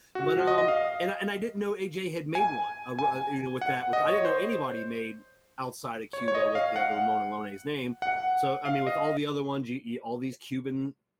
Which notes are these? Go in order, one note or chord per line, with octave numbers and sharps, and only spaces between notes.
F#4
D#5
D#5
F5
G#5
G#5
F#5
D#5
C#5
C5
C#5
C#5
D#5
F5
F#5
F#5
F5
D#5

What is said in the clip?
But okay. um, and and I didn't know AJ had made one. Uh, you know, with that, with I didn't know anybody made outside of Cuba with the other Ramon Alone's name. So I mean, with all the other ones, you, you, all these Cuban